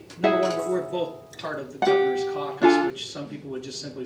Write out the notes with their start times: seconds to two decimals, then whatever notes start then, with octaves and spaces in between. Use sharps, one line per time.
0.24 E4 G#4 E5 F#5
1.82 G4 F#5
2.62 D4 F4 A4 G#5